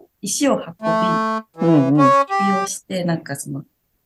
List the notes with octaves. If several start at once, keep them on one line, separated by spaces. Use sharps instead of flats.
A3
E3
C#4
G4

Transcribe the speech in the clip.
石を運び、うんうん。火火をして、なんかその、